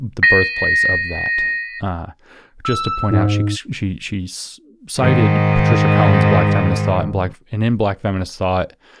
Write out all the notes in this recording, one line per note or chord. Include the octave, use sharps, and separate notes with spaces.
A#6 B6 D#7
E6
G#2
G#2 D#3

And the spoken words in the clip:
the birthplace of that. Uh, just to point out, she she she cited Patricia Collins' Black Feminist Thought, and black and in Black Feminist Thought,